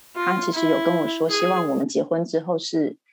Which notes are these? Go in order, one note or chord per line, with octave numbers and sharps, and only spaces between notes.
F4
E4
G#4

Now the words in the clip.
他其实有跟我说，希望我们结婚之后是